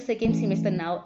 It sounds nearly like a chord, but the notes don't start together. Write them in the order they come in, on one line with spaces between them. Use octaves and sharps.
A3 E3 C#4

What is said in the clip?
second semester now